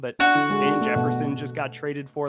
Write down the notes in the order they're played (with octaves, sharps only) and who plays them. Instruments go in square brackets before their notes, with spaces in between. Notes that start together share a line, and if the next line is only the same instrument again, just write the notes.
[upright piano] D4 [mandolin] F#4
[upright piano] D3
G#3
D4
A3
B2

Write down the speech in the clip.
But hmm. Van Jefferson just got traded for.